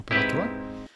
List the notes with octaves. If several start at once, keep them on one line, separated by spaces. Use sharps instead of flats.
G#2 C4 D#4 E4 G4 B4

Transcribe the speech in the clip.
оператора.